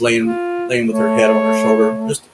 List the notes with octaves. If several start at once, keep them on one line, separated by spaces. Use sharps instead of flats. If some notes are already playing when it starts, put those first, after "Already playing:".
F4
A3 C#5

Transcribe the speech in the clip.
laying laying with her head on her shoulder. Just